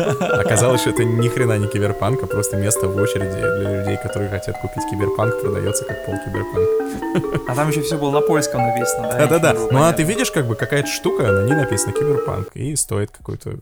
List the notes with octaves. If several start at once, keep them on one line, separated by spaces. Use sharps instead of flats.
G#4
B4
E5
D#4
F#4
A#4
G4
C5
F5
G4
B4
D5
G4
B4
E5
B4
D#5
F#5
C5
D#5
F#5
D#4
G4
B4
G#4
C5
E5
D4
F4
A4
C#4
E4
G#4
F4
A4
C#5
A4
D5
G5
B4
D#5
F#5
A4
C5
D#5
G#4
C#5
E5
D4
G4
B4
D4
F4
A4
A#4